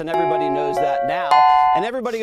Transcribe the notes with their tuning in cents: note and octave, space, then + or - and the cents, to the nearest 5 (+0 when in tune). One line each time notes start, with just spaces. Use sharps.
F#4 +0 E5 +5 G#5 +0
C#5 +0 F5 +0
F#5 +0 A5 +0 C6 -40